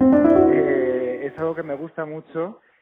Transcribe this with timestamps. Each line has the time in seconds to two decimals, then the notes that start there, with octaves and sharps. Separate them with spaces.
0.01 C4
0.12 D4
0.24 E4
0.35 F#4